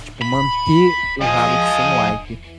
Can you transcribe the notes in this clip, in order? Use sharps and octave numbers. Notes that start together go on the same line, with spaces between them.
B5
F3 D#5 G#5 D#6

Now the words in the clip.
Tipo, manter o Habit sem wipe,